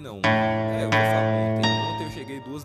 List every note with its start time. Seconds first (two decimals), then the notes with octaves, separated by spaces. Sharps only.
0.24 A2
0.92 A2
1.63 A#5